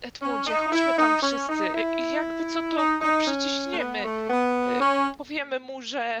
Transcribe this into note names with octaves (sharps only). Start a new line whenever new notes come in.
C#4
D#4
E4
D#4
C#4
D#4
E4
D#4
D#4
C#4
A3
B3
A3
B3
C#4